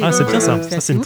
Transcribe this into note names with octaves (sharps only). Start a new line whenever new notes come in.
B3
A2
E3